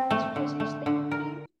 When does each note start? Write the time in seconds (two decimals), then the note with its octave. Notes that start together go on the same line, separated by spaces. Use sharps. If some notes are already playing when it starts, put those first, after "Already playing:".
Already playing: C4
0.11 A3
0.36 D3
0.60 A3
0.86 D3
1.11 A#4